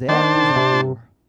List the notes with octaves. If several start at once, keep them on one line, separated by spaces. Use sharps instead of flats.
D#3 D4 C5 A5
C3